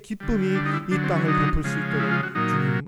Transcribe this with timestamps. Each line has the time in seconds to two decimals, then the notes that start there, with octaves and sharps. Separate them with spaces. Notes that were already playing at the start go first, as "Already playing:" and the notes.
0.20 D3 G3
0.55 D4
0.66 D#4
0.73 E4
0.91 D3 F#3 D4
1.04 C4
1.16 C#4
1.28 D#4
1.64 C#3 F3 G#3
2.00 E4
2.11 F4
2.23 F#4
2.35 A#2 F#3 D#4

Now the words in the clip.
기쁨이 이 땅을 덮을 수 있도록 주님,